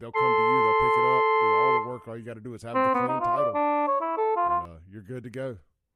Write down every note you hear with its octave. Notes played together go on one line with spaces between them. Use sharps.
A4 C6
C4
B3
D#4
F4
D5
D4
C#5
E4
A4
F4
F4